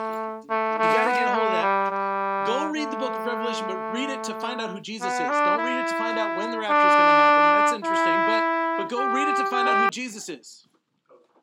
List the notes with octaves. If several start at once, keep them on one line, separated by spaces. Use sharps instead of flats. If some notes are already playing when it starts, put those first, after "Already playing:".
Already playing: A3
A3
A3
B3
A3
G3
G3
A3
B3
D4
E4
D4
E4
G4
G4